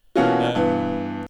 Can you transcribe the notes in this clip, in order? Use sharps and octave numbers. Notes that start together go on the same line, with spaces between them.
B2 E3 A#3 C#4 F4 F#4
G2 E3 B3